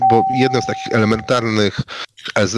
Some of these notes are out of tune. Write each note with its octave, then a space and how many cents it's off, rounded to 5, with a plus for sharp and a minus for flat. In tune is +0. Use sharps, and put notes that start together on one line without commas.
G5 -30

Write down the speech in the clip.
bo jednym z takich elementarnych, e,